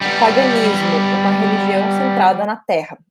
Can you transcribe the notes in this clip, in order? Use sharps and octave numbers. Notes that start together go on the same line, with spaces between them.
G3 B3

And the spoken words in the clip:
Paganismo, uma religião centrada na Terra.